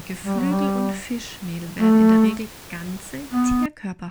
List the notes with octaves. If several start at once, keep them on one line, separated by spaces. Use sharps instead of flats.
G3
F#3
G3
A3
B3